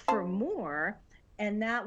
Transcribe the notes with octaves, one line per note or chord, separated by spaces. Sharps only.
C#3 C5 A5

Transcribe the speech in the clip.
for more, and that